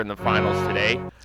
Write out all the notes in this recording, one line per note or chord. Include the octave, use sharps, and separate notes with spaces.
F#2 C#3 F#3 A#3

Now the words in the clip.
in the finals today.